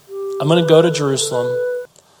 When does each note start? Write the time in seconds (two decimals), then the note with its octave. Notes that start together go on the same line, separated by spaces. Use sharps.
0.08 G4
0.50 B4
0.90 A4
1.20 A4
1.32 B4